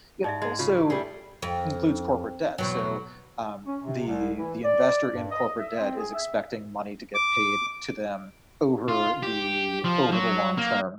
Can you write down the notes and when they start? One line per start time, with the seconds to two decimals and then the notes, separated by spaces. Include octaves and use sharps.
0.24 G#2 D#4 D5 E5
0.42 G#3 D#5
0.59 C#3 F4
0.90 G3 A3 G#4
1.42 F2
2.58 E2 B2 F#3
3.66 C#4
3.81 C3
4.07 C2
4.36 E3
4.63 D5
5.13 G2
5.31 D#5
5.59 E5
5.77 C4
5.97 G#4
6.12 E5
7.14 D6
8.88 F4
9.23 G4
9.84 F3
10.12 F#3
10.58 A#3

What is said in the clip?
it also includes corporate debt. So um, the the investor in corporate debt is expecting money to get paid to them over the over the long term.